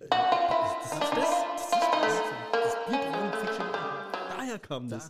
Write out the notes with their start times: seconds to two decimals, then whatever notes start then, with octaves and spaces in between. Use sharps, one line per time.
0.12 F#4
0.32 F4
0.51 E4
0.92 D#4
1.01 D4
1.12 D#4
1.23 E4
1.32 F4
1.72 F4
1.82 E4
1.93 D#4
2.03 A3
2.53 A#3
2.93 C#4
3.13 G#3
3.33 A3
3.47 A3
3.60 G#3
3.74 G3
4.14 F#3